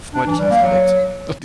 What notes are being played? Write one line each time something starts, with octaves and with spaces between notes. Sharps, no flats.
D4
E3
G3
A#3
F#3